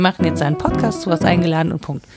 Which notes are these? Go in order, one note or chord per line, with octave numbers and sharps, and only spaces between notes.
F#2 E3 B3 D#4 E4
E4
F#4
D#2 D#3 G3 C4 D#4 F#4
F#4
E4
D#4
E2 B2 G3 B3 D#4
E4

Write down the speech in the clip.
machen jetzt einen Podcast, du hast eingeladen und Punkt.